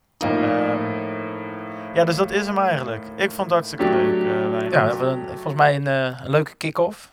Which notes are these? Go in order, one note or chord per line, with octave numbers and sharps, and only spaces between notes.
A2 F3 A#3 D#4
F#3 A3 D4 G4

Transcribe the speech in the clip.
Ehm, ja, dus dat is hem eigenlijk. Ik vond het hartstikke leuk, eh Wijnand. Ja, we hebben een- volgens mij een, eh, een leuke kick-off.